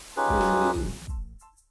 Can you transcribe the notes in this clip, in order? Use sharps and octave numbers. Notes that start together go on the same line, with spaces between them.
C#4 D#4 F4 G4 G#4 B4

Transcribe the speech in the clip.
Eh,